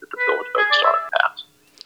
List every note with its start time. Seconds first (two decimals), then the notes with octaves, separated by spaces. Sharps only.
0.19 B4
0.58 G#4
0.71 D5
0.84 E5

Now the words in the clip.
that the bill had focused on in the past.